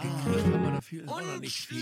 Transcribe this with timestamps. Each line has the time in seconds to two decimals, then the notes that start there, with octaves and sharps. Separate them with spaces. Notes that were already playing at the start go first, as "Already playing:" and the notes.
Already playing: C#3
0.26 F#2 C#3 A#3
0.35 G#3
0.45 F#3
0.54 G#3
0.63 C#3